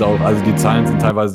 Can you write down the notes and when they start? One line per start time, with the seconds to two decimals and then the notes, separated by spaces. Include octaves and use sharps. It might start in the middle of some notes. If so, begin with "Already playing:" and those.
Already playing: D#2 D#3 G3 A#3 C#4 D#4
0.13 F4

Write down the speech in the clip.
auch, also die Zahlen sind teilweise